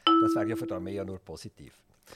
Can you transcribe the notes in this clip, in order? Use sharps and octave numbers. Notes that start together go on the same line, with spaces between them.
E4